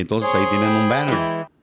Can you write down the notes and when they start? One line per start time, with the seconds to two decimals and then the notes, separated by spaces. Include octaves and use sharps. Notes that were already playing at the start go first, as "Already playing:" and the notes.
0.22 G#4 C5 C#5 G#5 C6
0.64 G5 B5
1.08 E3 G#3